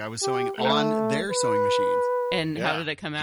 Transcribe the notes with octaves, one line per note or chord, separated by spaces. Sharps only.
G4
A3
B4